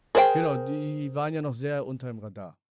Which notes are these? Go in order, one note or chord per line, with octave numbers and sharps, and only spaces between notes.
G#4 A#4 C5 F5 G5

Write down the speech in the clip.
Genau, die waren ja noch sehr unter dem Radar.